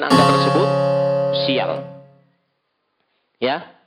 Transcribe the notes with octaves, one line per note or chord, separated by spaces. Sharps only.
C#3 F3 C#4